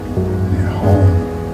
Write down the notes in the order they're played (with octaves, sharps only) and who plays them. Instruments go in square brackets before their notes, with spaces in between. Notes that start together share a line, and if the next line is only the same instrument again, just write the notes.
[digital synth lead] F#2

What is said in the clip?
in your home,